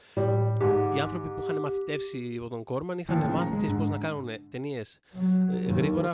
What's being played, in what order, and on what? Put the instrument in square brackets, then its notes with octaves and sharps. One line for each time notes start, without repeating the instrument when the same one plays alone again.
[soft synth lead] A2 [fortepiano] G3
[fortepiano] G#2 [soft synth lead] G4
[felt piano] D#2 A2 F3 [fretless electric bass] E3
[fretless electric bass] C#3
[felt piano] A#5
[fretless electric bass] G#3
[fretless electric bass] G#2 [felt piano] D3
[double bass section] F#3
D#2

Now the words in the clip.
Οι άνθρωποι που είχαν μαθητεύσει από τον Κόρμαν είχαν μάθει, ξέρεις, πώς να κάνουν ταινίες ε, γρήγορα,